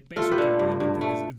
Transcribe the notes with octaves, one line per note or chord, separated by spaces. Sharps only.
A3 F4 A4
G4 B4
D3
G2
G2
A3